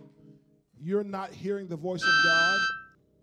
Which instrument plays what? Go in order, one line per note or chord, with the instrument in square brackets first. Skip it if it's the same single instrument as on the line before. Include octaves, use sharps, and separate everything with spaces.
[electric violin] E6 G6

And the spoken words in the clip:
you're not hearing the voice of God,